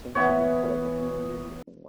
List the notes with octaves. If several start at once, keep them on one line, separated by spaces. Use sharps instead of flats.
E3 B3 C#5